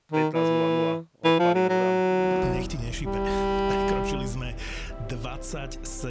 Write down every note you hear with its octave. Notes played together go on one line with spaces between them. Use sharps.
D#3
E3
E3
F3
F#3
F#3
G3